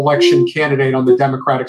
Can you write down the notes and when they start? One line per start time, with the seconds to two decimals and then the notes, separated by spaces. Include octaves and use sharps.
0.16 F4
1.07 F#4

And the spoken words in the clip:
election candidate on the Democratic